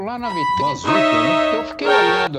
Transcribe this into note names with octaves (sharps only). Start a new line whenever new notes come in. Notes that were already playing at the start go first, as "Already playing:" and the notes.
B5
D#4 C#5 D#5 E5
G#4 A#4 C#5 G5 A5